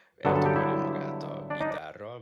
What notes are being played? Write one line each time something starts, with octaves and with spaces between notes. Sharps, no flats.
G2 D3 F#3 B3 A4 A5
A4 A5
G4 G5
E4 E5
D4 D5
D#4 D#5